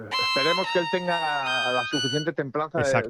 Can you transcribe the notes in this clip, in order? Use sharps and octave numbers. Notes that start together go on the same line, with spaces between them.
C6 E6
A#5
A#5
D#6 G6
F#6